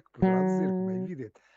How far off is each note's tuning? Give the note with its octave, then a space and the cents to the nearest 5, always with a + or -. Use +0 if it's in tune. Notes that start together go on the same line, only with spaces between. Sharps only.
F#3 +15